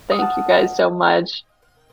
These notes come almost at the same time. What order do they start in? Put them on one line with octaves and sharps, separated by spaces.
D#6 F6 F#5 A5